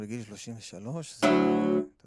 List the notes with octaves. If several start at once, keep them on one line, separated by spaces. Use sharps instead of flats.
D2 F#3 E4